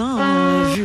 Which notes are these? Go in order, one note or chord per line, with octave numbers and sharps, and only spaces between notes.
C#4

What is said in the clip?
hein, vu